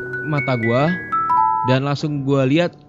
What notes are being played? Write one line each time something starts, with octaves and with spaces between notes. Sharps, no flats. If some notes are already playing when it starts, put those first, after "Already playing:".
Already playing: F#4 F#6
F#6
C#7
B6
G#6
E6
B5
A5